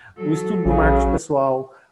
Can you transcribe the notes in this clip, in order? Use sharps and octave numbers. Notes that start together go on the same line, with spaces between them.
F#3 A4
A#1 C#3 F#3 C#4